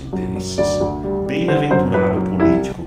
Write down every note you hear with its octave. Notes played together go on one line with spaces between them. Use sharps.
F#2
F#2
D2 D5
D2
G3
G3
D3 C5
F#2 C5
F#2 B4
F#2
C2 E4